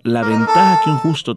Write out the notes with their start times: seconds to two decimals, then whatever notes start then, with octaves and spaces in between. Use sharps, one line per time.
0.22 A#3
0.30 D#4
0.39 A#3
0.47 A4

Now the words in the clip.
la ventaja que un justo